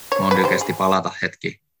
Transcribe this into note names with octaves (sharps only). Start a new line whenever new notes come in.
C#5
B4
G4 C5
G#4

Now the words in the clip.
Mondi kesti palata hetki